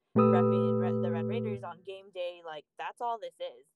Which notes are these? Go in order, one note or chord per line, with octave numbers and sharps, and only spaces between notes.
A#2 A3 G4 B4 D#6 E6